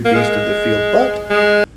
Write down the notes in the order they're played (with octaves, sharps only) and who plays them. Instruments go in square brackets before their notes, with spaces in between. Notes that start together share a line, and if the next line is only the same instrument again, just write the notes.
[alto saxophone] A#3
G#3
G#3